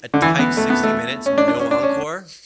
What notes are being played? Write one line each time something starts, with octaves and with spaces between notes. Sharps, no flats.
D3
E3
B3
A3
B3
A3
C#4
D4
D4
C#4
D4
C#4